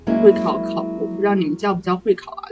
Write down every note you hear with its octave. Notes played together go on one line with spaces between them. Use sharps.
F#3 G#3 A#3 C#4 E4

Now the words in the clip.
会考考过，不知道你们叫不叫会考啊？